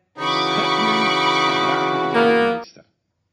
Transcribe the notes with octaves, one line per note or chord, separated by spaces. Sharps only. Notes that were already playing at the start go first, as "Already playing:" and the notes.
C#3 E3 D#4 F#4 B5 C#6 D6
A#3 B3